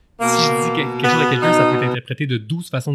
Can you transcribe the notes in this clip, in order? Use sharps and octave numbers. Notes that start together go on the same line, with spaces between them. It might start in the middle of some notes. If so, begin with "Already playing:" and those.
B2 A#3
B3
D#4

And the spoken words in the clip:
si je dis que- quelque chose à quelqu'un, ça peut être interprété de 12 façons